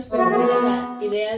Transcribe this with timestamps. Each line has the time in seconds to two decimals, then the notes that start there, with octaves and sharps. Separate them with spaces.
0.11 A3
0.18 F#4
0.24 F3
0.30 G#4
0.37 B3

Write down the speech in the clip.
estoy muy de la idea